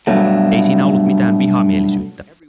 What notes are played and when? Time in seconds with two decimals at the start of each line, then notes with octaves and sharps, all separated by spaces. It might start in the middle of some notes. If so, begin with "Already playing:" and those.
0.07 G2 B2 F#3 A3